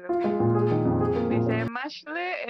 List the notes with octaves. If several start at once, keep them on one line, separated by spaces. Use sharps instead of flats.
F4
G#3
A#2
G#4
D#3
F2
G#4
A#3
A#2
C#4